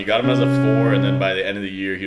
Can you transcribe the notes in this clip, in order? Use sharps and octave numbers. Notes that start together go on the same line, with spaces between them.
C3 C#4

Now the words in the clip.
You got him as a four, and then by the end of the year, he